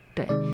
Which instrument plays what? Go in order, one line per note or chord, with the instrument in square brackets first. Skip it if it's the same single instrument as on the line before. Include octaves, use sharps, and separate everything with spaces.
[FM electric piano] C3 D#3 G#3 D5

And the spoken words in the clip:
对，